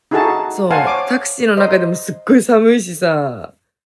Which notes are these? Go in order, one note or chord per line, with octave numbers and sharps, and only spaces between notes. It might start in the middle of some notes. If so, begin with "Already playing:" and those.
D#4 E4 F#4 G#4 A4 A5
C5 F5 F#5 G#5 A5
C#5 D6
C5 D#5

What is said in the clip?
そう。タクシーの中でもすっごい寒いしさ、